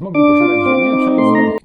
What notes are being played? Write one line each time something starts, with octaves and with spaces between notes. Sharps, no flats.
D4 D6
F4
C4
D#4
A3 C6
A#5